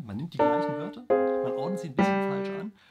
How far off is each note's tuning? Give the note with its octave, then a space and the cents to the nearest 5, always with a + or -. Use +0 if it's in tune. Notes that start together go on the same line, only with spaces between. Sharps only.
D4 +0 A4 +45
C4 +0 G#4 +0 F5 +0
G3 +0 G4 +0